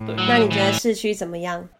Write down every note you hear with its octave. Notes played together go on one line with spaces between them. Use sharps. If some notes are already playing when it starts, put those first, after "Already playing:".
Already playing: A2
F#3
E3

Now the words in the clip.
对。那你觉得市区怎么样？